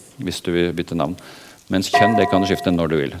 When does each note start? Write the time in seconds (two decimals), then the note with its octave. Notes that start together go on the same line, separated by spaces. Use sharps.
1.93 G#4 F5 B5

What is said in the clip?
hvis du vil bytte navn. Mens kjønn det kan du skifte når du vil.